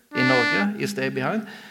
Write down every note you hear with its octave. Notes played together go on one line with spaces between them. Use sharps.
D4